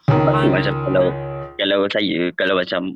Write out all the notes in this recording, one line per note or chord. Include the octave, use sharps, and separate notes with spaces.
C#2 D#3